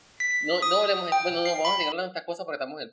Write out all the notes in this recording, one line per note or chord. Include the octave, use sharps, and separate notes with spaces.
B6
D#6
G5
C7
B5